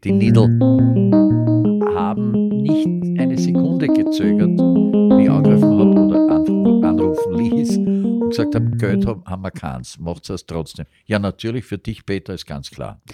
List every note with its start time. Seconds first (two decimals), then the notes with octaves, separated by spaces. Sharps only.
0.09 G3
0.27 A#2
0.43 A#2
0.61 C4
0.79 A#2
0.96 G3
1.12 D#4
1.30 A#2
1.47 D#4
1.65 G#3
1.81 G#4
2.00 G#3
2.17 G#3
2.34 G#3
2.51 G#3
2.69 D#4
2.86 F3
3.02 F3
3.20 C4
3.37 F3
3.55 C4
3.72 C4
3.89 D#4
4.06 D#4
4.23 G#3
4.41 F3
4.59 C4
4.76 G#3
4.93 G#3
5.11 C4
5.28 D3
5.45 G#3
5.63 D#4
5.79 G3
5.96 D#4
6.14 D#4
6.31 D#4
6.48 G3
6.65 A#3
6.83 D#4
7.00 A#4
7.18 A#4
7.35 A#3
7.52 A#3
7.69 G3
7.87 G3
8.04 A#3
8.21 A#4
8.39 D4
8.55 A#2
8.73 A#2
8.90 G3